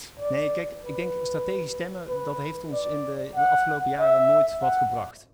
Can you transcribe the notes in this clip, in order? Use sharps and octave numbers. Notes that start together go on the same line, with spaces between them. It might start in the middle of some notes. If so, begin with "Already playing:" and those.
D5
B4
B4
D5
F#5
E5
F#5